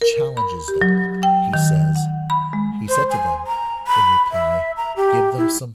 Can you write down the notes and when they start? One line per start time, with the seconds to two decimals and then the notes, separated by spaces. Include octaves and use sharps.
0.01 A#4
0.37 B5
0.68 G4
0.82 F#3
1.23 G5
1.53 D#3
1.96 F#5
2.30 B5
2.53 G#3
2.89 C5
3.11 G#5
3.47 A#5
3.87 B5
4.32 E5
4.77 A#5
4.96 G4
5.38 E4